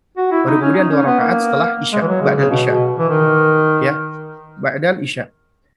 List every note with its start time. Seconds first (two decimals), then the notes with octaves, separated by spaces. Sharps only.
0.17 F#4
0.32 E4
0.47 D#4
0.62 C#4
0.76 D#4
0.91 C#4
1.05 B3
1.20 A#3
1.93 G#3
2.02 E3
2.07 F#3
2.22 C#3
2.36 C#3
2.50 B2
2.71 B2
2.99 E3
3.09 D#3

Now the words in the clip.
Baru kemudian dua rakaat setelah isya, ba'dal isya. Ya, ba'dal isya.